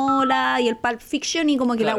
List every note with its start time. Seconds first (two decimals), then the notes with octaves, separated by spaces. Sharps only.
0.08 E6
0.19 E6
0.31 A5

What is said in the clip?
ola y el Pulp Fiction, y como que Claro.